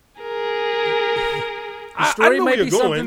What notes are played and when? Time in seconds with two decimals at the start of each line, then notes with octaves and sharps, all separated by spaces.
0.21 G#4 A#4